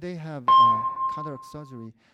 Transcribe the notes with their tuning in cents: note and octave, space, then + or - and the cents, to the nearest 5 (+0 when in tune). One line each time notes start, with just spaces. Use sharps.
C6 +20